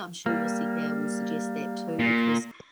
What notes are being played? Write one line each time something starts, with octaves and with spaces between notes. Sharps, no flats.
G3 A#3
A#2